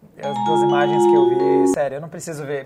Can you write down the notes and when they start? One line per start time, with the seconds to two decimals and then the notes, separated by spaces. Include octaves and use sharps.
0.23 G#3 G#5
0.36 A#5
0.46 F4 G#5
0.69 G#3 F#5
0.81 G#5
0.93 F4 A#5
1.01 G#5
1.05 A#5
1.16 F#4 G#5
1.40 C#4 A#4